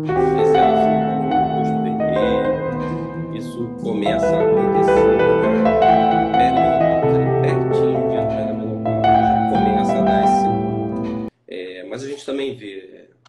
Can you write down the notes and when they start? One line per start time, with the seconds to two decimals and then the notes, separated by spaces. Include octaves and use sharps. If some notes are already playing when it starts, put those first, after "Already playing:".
Already playing: D#3
0.09 F#4
0.16 C4 G4
0.39 C4 A4
0.55 F#5
0.62 A3 E5
0.86 D#3
1.08 C4
1.30 D#3 F#5
1.53 A3
1.77 D#3
1.99 D#3 D#5
2.16 C5
2.22 C4 B4
2.45 D#3 C5
2.68 B3
2.90 E3
3.14 E3
3.37 B3
3.59 B3
3.82 G3
4.05 E3 E5
4.23 B4
4.28 E3
4.40 A4
4.52 G3 G4
4.67 A4
4.74 E3 G4
4.88 B4
4.96 E3 A4
5.19 E3 B4
5.42 A3 C5
5.65 A3 E5
5.82 F#5
5.88 E3 G5
6.11 E3 F#5
6.34 C4 F#5
6.57 E3 E5
6.80 E3 D#5
7.03 C3 A4
7.26 C4 G4
7.48 C4 F#4
7.71 C4 A4
7.95 C4 E5
8.17 A2 E5
8.41 B3
8.63 A2
8.85 A2 E5
9.04 F#5
9.08 A2
9.14 G5
9.20 F#5
9.32 A2
9.55 G3 G5
9.78 B3
9.89 E5
10.00 G3
10.07 G5
10.23 B3 G5
10.46 A2
10.69 A2
10.92 B3